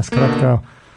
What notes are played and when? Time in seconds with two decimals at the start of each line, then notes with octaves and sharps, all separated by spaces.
0.12 A#3
0.17 B2
0.21 D3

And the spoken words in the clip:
Skrátka,